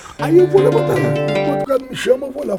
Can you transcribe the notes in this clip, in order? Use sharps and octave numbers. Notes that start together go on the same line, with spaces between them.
D3
D4
D3 C4
F4
D4
D3 G4
A4
F5
G3 G5